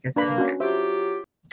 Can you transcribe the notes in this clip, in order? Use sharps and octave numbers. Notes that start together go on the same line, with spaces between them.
A#3 D4 B4 B5
C#4 F#4
F#3 F4 G4 C5 E5